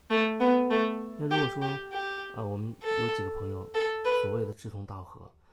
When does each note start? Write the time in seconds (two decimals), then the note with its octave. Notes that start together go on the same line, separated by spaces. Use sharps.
0.10 A3
0.40 B3
0.71 A3
1.31 G4
1.62 G4
1.92 G4
2.83 A4
3.74 A4
4.05 B4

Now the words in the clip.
那如果说，啊，我们有几个朋友，所谓的志同道合，